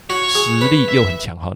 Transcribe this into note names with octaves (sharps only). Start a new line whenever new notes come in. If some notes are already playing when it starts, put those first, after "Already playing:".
F#4 C#5
G#4
B4
E5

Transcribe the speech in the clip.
实力又很强哈。